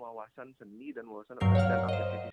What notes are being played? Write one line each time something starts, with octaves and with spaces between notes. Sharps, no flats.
G2 F#3 A#4 G6 C7
C#5 F5 F#5 F6
C5 D#5